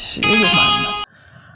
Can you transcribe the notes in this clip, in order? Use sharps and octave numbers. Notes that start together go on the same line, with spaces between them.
G#4
G#4
F4
G#4